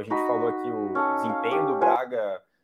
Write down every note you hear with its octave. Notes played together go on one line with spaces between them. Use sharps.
D#4 F#4 D#5 B5
C#4 A4 F#5
F5
G4
F3 B4 G#5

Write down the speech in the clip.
A gente falou aqui o desempenho do Braga